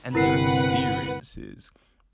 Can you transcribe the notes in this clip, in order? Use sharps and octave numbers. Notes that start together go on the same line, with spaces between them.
G1 C3 C4 E4 A#4 B4 F#5 C7